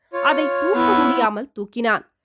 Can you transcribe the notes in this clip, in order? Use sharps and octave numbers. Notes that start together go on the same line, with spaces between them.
F4 C#5
B3 E4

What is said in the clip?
அதை தூக்க முடியாமல் தூக்கினான்.